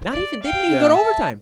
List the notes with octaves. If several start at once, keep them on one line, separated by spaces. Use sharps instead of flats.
D5
F5 G5
E5 A5